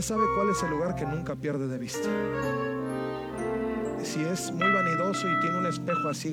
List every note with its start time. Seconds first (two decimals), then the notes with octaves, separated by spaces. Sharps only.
0.16 A#4 C#6
0.56 F3 C4 E4
0.81 F3 A3
1.01 D#3
2.01 G#3
2.35 C#5
2.80 D#4
3.33 A3
4.09 F4
4.61 E5
5.14 E5
5.90 E6